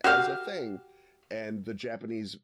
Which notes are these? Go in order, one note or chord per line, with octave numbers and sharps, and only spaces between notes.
F#4 G4 F5 G5